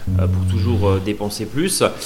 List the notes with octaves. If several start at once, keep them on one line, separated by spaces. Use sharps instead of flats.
F#2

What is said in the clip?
euh, pour toujours euh, dépenser plus,